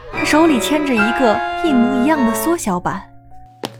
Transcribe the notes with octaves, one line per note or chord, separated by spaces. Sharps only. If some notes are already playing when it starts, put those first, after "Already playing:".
E1 F#3 E4 D#6 D7
F#3 G3
F4 F5 G#5 F6 G6 E7
G#3
A3 C#5 A#5